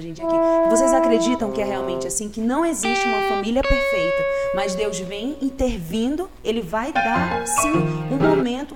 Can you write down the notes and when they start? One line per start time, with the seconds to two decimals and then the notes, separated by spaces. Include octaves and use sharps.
0.21 E4
1.39 C3
2.85 G4
3.64 C#5
6.95 F5 G5 F6 G6 A6 D#7
7.14 F2 C6
7.31 A#3 G#5
7.56 E5 C#6 D#7 E7
7.74 D#3 F3
8.20 C3 E3 G3 G4 G#4 F6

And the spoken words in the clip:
gente aqui. Vocês acreditam que é realmente assim, que não existe uma família perfeita, mas Deus vem intervindo, ele vai dar sim um momento